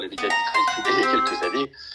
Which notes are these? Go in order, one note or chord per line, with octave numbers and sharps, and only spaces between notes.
B3
A#5
C6
F#5
G4
C4
G#5
D6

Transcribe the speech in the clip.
les médias dits traditionnels il y a quelques années,